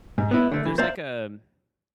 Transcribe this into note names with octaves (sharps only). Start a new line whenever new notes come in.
G#2
B3 E4
D3 A3
E3
C5 D5 E5 F5 A#5